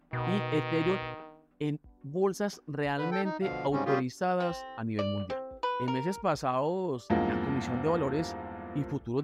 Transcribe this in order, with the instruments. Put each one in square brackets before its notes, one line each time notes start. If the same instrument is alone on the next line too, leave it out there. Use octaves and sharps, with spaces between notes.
[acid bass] B2 [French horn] D#3
[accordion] D3 B4
A4 G5
D#4
B2 D3 F3 F5
G#2 C#3 G3 C4 C#4
G3 A#3 C#4 F4 G4 G#4
[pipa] C4
D5
C4
B4
A#4
[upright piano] E2 G2 F3 G#3 A#3 C4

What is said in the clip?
y Ethereum en bolsas realmente autorizadas a nivel mundial. En meses pasados, la Comisión de Valores y Futuros